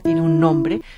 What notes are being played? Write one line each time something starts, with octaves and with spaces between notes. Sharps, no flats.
E4